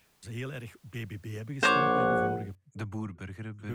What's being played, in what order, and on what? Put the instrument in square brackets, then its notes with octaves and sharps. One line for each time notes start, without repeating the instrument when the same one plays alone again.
[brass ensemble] A#1 F#5 [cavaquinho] C5 C#5 D6